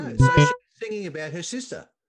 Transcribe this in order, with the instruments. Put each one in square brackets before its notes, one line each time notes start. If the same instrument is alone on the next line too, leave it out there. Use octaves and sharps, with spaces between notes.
[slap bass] C3 [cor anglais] B4
[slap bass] D3